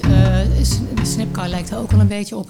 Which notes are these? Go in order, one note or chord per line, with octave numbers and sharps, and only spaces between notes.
D#1 A1
B1
G2
C#3 F3
F2
G2